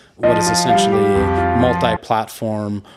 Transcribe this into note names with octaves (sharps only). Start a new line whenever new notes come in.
F3 D#5
F4
G3 F5
G4
F2
F4
F3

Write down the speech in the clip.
what is essentially a multi platform,